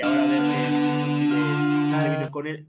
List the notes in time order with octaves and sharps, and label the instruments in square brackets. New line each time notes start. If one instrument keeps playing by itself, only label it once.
[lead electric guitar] D3 D4 [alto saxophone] F5
[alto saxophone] B3
F4
D#3